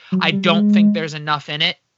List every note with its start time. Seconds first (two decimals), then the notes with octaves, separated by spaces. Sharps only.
0.12 F#3
0.32 G3
0.44 G3
0.52 G#3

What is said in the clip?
I don't think there's enough in it